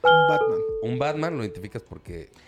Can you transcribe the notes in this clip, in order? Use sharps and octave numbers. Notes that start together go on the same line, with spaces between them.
B4 G#5 F6 G7
A4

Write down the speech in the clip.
Un Batman. Un Batman lo identificas porque